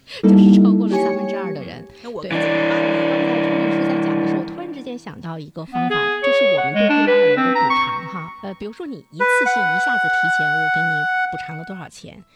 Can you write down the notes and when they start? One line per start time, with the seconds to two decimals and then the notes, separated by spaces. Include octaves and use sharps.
0.23 G3 A#3 D#4 E4 A4
0.92 G4 C#5 G#5 C#7
2.32 E3 D4
5.73 B3
5.90 G#4
6.23 C#5
6.58 F#5
6.74 G#3
6.89 D4
7.07 B4
7.37 C4
7.55 A#5
7.70 C#6
9.20 B4
9.46 F#5